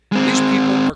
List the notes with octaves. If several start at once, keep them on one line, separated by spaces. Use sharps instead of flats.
G#3 C4